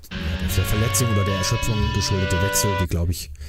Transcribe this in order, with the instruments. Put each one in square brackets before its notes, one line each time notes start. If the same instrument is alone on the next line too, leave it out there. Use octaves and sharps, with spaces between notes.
[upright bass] C#2 D#3 [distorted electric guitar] F#2
[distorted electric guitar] B1 F4 [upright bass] G2 D3 [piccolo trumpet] C#5
[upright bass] D3 C4 [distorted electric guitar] D5 B5
[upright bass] C3 D4
[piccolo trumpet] B4